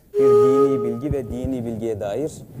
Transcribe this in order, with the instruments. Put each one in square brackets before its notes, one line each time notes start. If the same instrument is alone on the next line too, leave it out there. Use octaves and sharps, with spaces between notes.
[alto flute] G#4